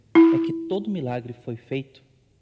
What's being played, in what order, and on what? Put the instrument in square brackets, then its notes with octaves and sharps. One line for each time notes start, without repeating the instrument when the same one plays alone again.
[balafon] E4